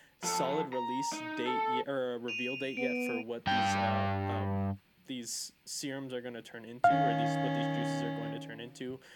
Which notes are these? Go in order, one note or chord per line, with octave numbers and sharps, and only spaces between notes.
F3 A4
A#5
D#4
A4
D#7 F7
B3 D7
G2 G5
D#3 C#4 F5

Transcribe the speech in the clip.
solid release date yet, or a reveal date yet for what these uh, um, these serums are going to turn into, or these what these juices are going to turn into